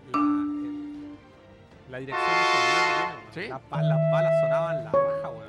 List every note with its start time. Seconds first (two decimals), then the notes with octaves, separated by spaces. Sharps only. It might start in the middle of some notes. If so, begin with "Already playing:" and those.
0.14 D4 E6
2.13 F4 F#4 A4 D#5 A5 C6
3.75 D#3 E5
4.94 C#5